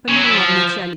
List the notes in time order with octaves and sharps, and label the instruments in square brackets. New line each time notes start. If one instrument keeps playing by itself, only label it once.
[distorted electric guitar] C#3
F#3
E4
F3